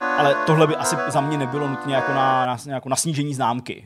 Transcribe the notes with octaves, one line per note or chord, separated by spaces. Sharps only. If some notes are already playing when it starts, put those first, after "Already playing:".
Already playing: B3 D4 F4 B4 C#5
A3 D4 F4
B3 E4
A#4 C5
B4 C#5
A#3 D#4 F#4
B3 D4 F4
A#3 D#4 F#4 B4 C#5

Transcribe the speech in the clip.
ale tohle by asi za mě nebylo nutně jako na, na, jako na snížení známky,